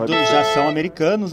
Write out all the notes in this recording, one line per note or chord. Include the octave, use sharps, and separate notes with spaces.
A4 E5